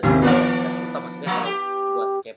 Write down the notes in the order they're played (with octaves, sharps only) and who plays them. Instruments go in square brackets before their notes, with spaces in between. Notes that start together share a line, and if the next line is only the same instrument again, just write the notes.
[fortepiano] D#2 G#2 C3 [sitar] E4
[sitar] D#3 F3 D4 [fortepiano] B3 D5
[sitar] G2 F3 A#3
G4